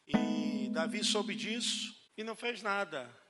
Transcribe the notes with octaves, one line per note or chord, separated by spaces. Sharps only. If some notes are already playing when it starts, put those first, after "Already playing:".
G#3 A3 B3